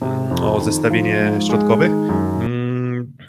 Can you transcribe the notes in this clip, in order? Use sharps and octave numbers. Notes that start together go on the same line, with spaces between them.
C3
F2
D#3
F3
G#2
G#3
D#3
F#2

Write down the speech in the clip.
o zestawienie środkowych. Mm,